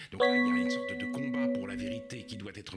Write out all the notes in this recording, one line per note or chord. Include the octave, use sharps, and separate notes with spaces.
B3 C#5 B6